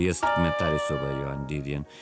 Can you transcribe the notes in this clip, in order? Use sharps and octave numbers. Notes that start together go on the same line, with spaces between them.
D5 G#5 A#5 F6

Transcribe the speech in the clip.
E esse documentário sobre a Joan Didion